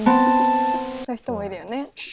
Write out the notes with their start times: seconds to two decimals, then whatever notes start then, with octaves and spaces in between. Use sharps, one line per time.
0.06 B3 C4 A5